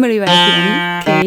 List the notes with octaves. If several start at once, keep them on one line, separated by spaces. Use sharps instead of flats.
F3
D#3